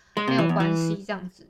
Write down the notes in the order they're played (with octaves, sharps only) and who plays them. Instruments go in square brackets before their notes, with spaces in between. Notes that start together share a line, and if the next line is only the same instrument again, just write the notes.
[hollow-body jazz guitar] G#3
C3
E3
E2
E3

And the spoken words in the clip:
没有关系这样子。